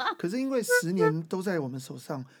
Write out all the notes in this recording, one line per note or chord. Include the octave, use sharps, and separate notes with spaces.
B4
A4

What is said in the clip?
可是因为十年都在我们手上。